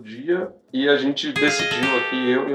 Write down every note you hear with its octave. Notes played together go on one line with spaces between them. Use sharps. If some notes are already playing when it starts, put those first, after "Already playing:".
G#4
F5
D#5
A4
G4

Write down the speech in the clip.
dia, e a gente decidiu aqui, eu e